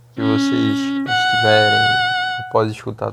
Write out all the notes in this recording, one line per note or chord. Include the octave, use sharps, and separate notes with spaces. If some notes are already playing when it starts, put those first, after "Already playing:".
C#4
F#5